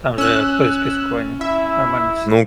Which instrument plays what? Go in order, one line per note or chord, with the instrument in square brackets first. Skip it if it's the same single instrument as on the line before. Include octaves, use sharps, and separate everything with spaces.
[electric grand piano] C#4 [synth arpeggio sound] E6 F#6
[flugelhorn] E4 [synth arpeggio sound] E5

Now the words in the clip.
там же какой-то список Вани. Нормально все. Ну,